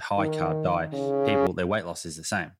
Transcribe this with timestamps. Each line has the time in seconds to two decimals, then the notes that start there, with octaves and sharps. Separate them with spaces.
0.17 D#3
0.93 C#3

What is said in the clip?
high carb diet, people, their weight loss is the same.